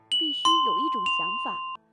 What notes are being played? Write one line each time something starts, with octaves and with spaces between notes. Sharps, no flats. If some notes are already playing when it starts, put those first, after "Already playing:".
F#7
C6
F7